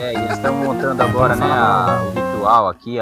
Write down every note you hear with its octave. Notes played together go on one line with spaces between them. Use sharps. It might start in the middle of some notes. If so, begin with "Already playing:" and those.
G#2 F5
A#3
F3
G#2 D#5
F#4
G#2
F#4
A#3
A#4
F#2 C#5
C4 C5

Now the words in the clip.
É, e eles estão montando É, agora, pra né, a- o ritual aqui, É.